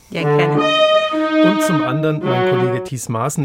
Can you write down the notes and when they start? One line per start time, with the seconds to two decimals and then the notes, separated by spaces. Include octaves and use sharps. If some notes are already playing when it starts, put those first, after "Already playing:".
0.19 D3
0.58 D#5
1.13 D#4
2.22 F#3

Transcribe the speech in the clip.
Ja, gerne. Und zum anderen mein Kollege Thies Maaßen.